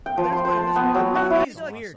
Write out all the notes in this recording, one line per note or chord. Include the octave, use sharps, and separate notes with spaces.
G5
F3
C6
C5
A5
B3
F#3
F#4
E4